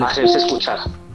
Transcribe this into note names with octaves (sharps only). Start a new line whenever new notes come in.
F4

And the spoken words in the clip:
para hacerse escuchar.